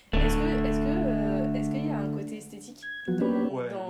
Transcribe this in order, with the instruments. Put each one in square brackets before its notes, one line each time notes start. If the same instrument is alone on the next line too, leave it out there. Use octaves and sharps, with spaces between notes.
[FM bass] D1 [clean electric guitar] D3 A3
[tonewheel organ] G#6
F3 F#3 B3 F#4
A#3 B3 C#4 D4 G4 B4